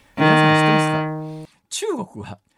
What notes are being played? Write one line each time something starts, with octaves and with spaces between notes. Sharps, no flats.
D#3